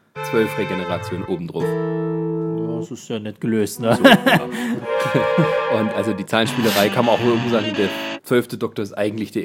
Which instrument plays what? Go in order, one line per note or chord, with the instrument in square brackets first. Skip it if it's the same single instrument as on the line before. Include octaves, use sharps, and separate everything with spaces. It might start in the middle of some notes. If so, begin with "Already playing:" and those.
[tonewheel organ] D3 [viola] A4 C5
[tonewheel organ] G2 A#2
[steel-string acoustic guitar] E3 E4 A4 A#4
[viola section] B3 F#4
A#4 C5 D5 G#5
[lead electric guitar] C#3 B3
G3
A#4 G#5
G2 A#2
C4 D#4
C#4 E4